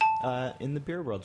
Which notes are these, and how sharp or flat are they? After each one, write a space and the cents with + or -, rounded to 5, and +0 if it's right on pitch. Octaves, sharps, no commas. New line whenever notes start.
A5 +0